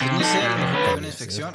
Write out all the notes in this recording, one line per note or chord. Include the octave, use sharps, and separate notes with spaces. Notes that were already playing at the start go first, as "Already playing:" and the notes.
C3
D#4 A4
A#2
F2 C3
C#4 B4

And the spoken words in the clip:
Pues no sé, a lo mejor le dio una infección.